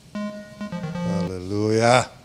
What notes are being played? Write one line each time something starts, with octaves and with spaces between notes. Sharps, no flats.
G#3
G#3
F3
D#3
F3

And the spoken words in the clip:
Aleluja.